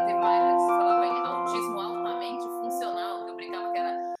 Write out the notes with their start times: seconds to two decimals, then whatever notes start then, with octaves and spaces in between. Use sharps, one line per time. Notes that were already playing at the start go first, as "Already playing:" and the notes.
Already playing: F3 C4 F5 G5
0.12 F4
0.22 A5 B5
0.41 C4
0.68 F4 D6
0.90 E6
0.97 B3
1.10 D6
1.25 F3
1.32 C6
1.46 E6
1.52 F3 D6
1.81 F4
1.94 E6
2.08 B3
2.37 F4
2.65 C4
2.93 A3
3.21 A3
3.49 F4
3.77 C4